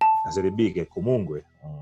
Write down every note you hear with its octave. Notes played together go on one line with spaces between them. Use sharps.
A5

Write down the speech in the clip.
la Serie B, che è comunque